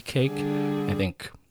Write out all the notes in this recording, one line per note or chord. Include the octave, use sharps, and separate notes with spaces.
D3 G3 G#4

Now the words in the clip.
cake. I think